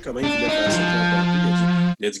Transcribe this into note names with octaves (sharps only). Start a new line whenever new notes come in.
D4
D#4
G3
F3